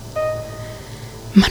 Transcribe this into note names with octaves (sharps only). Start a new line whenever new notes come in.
D#5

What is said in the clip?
Ma